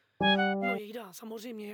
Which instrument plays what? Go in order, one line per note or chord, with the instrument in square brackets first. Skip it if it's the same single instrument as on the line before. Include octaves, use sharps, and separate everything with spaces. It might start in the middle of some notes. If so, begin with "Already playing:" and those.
[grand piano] G3 [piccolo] G#5
[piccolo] F#5
F5